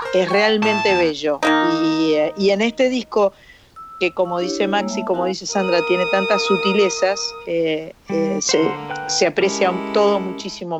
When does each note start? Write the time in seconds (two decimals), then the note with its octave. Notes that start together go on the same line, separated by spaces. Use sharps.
0.02 A#4 C5
0.28 F#5 G5 C#6
0.63 A2 E5 A5
0.88 E2
1.43 D#3 A#3 D#4
3.76 E6
4.23 F5 C#6 E6
4.40 D4 E4 G4 C#5
4.77 G3 G#3 A#3 C#5 E6
4.90 E5 A5
5.13 C4 E4 F#4 A#4 F5 G#5
5.53 A#4 D#6
8.10 G3 D6
8.49 D3 A#3 C5 F#5 C6
8.90 B4 G5 F#6
9.39 G#3 C#4 E4 G4 A4 A#4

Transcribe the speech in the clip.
es realmente bello. Y, eh, y en este disco que como dice Max y como dice Sandra, tiene tantas sutilezas, eh, se, se aprecia todo muchísimo